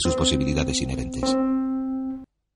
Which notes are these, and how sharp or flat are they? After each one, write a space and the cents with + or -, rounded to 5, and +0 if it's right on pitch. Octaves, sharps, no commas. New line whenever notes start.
C4 -25
C4 +10